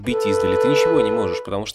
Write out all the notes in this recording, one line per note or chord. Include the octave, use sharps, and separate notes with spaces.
A4 B4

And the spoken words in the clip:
бить издали, ты ничего не можешь, потому что